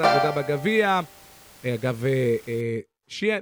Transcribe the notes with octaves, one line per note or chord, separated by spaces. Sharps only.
G4 A4 D5 F5 G5